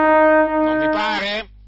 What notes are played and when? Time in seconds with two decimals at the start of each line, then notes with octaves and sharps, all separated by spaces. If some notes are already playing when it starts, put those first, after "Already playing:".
Already playing: D#4
0.47 D#4